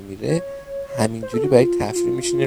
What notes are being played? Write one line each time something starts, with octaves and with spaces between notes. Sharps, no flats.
C#5
C5
A4
F#4
F4
F#4
F4